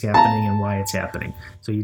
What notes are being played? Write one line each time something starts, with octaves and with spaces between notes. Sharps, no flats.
A5 A#5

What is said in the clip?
happening and why it's happening. So you